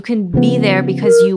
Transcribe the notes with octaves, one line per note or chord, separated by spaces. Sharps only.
C#3 F3 B3
A#4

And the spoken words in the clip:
can be there because you